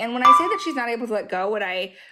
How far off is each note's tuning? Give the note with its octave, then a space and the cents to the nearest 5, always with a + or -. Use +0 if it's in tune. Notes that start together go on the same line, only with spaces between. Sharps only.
B5 +25 D6 +0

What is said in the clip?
And when I say that she's not able to let go, what I